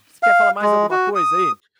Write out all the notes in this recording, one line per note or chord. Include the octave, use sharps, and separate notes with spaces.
F5
G#3
F#4
D#6